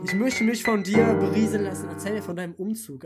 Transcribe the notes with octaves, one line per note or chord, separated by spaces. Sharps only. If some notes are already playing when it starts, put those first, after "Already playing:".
Already playing: F#3
B6
C#7
C7
B6
G2 D#3 G3 A#3 C7